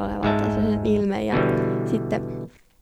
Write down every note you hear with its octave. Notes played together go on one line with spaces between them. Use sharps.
G#2 G#3 E5 A5
B2 D3 E3 G3